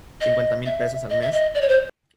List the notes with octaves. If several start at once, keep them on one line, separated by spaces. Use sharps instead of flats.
D#5
E5
D#5
E5
D#5
D5
C#5
C5